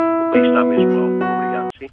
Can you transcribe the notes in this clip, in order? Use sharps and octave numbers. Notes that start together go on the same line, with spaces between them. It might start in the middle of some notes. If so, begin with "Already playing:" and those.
Already playing: E4
B3
F#3
F#4